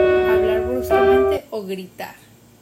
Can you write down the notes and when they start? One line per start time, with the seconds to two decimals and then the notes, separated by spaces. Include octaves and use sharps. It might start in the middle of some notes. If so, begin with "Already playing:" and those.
Already playing: F#4 D5 D#5
0.90 G4 E5